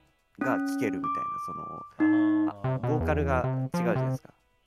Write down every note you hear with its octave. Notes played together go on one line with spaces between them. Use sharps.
C#4
D6
D#4
C3
B2
E2
C3
F3
C3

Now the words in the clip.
が聴けるみたいな、その、ボーカルが違うじゃないですか。